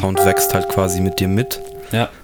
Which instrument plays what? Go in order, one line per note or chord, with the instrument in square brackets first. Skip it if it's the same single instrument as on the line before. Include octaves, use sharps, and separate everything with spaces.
[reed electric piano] G4 F5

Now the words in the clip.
Sound wächst halt quasi mit dir mit. Ja.